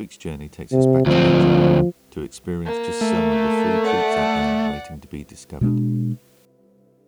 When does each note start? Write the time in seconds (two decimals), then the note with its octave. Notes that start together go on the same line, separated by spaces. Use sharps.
0.72 C3
1.06 D2 F3 C4
2.66 A#3
3.01 A3
3.86 D5 F#5
5.61 B2 G#3 B3 D4